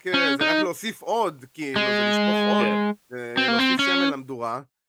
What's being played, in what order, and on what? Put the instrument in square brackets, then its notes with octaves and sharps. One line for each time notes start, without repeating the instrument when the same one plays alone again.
[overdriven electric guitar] C#4
D#4
G#3
C4
A#3
C4
C#4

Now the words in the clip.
זה רק, להוסיף עוד, כאילו, זה לשפוך עוד, כן. אה, להוסיף שמן למדורה.